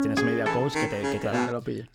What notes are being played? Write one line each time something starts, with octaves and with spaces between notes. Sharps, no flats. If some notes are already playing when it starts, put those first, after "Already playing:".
Already playing: C#4
G#4
E3 A4
D#3
C#3
B2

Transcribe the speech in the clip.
Tienes Media Coach que te, que te Claro, da. te lo pilla.